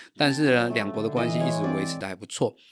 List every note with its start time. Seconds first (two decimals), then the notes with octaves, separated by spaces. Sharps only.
0.23 C4 A5
0.47 F#3
0.70 A3
0.94 D3
1.17 E3 D#5
1.40 G#3 C#5
1.64 C4 D5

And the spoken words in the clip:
但是呢，两国的关系一直维持的还不错